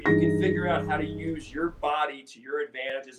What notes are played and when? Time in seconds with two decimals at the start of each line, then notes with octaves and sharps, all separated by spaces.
0.06 G2 E3 D#4 G#4 A#6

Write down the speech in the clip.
You can figure out how to use your body to your advantages.